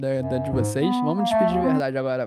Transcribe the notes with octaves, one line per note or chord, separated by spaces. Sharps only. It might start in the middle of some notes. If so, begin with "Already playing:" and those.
F#2
G#2
B3
A#3
A3
D#2
C4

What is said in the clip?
da, da- de vocês. Vamos despedir de verdade agora.